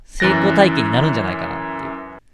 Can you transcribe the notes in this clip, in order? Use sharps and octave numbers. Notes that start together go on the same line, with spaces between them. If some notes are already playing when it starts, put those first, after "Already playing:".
F#2 E3 F#6 A6 A#6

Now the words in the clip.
成功体験になるんじゃないかなっていう。